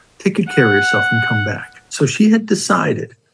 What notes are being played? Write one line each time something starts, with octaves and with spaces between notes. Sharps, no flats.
F#5